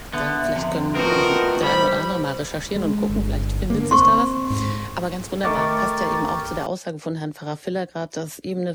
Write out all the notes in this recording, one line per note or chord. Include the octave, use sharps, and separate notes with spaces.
D3 B3 E5
F2 C3
A2 D#3 B3 C4 F4 F#4 A#4
G3 C5 B5
G#3
G1
D3 A#3
C4 C6 C#6
G#2
D#3 A3 D#4 G4 A#4 C#6 D6 A6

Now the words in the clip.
Ja, vielleicht können der eine oder andere mal recherchieren und gucken, vielleicht findet sich da was. Aber ganz wunderbar. Passt ja eben auch zu der Aussage von Herrn Pfarrer Filler gerade, dass eben eine